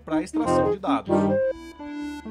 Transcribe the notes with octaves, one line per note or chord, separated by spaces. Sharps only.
D#4
D#4
F2 C3 F3 C4 D#4
C5
G#4
C#4
G2 D#3 G3 F4
G4
C5